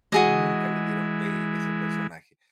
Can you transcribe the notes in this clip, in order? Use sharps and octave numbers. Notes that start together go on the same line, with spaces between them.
E3 G#3 F#4 G#4 D#5